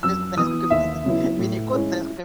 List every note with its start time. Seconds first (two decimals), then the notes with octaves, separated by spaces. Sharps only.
0.03 F#2 E6
0.37 E3 B3 D#6
0.70 D#2 E5
1.04 C#3 F#3 B3 E4
1.39 A2
1.73 G#3 C#4 E4